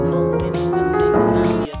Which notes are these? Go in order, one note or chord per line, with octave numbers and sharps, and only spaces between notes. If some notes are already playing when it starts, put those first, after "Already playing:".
Already playing: E2 C#3 F3 C#5
C5
A#4
F4
F#4
G#4
B1 A2 F3